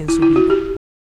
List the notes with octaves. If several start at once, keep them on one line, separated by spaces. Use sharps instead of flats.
E4
E4
F#4
G4